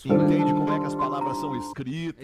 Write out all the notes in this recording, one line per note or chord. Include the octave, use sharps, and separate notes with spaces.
D#3 G3 D4 F4 A4 C5
A5
C6
C6
A#5